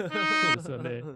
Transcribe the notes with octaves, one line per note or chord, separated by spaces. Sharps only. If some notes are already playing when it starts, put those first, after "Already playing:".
D#4